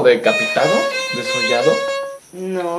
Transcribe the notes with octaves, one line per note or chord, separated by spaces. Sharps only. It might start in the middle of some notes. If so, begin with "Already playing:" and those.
D#5
C#5
C5
C5
C#5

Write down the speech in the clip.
decapitado, desollado. No.